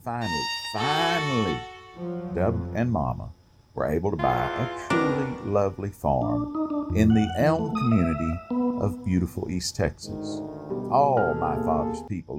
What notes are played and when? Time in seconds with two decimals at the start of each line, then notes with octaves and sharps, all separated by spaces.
0.22 A#5
0.77 F#4 A4
1.95 F3 F#3
2.37 F2
4.19 E2 F4
4.90 B2 C4 D4 A#4 B4
6.22 D4
6.55 D#4
6.70 D4
6.90 F2
7.10 F#5
7.41 E3
7.59 A3
7.75 D#6
7.92 E5
8.51 B3
10.04 D2 G#2 D#3
10.70 B2 G3
11.17 G#4 A4 F6
11.56 D#2